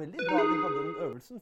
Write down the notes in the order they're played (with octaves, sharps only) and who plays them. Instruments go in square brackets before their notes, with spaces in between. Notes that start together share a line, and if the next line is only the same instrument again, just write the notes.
[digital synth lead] B4
D#4
G#4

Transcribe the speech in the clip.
veldig bra de hadde den øvelsen,